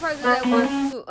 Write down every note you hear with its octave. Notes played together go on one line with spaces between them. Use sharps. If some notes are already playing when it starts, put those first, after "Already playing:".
B3
B3
A#3
C#4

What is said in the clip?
person that wants to